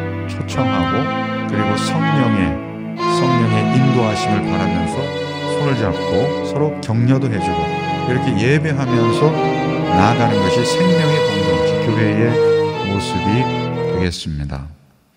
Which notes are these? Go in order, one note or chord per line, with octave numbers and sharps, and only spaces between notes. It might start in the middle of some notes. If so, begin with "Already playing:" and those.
Already playing: G2 E3 B3
C4
A2 E3
C4
C#4
A2 E3 F4
F#4
G#4
F#2 D3 B4
B4
F#2 C#3 E3
G#4
E2 C3 D#3 F4
G4
G#4
B4
G#2 D#3
A#4
E2 B2 A4
A#4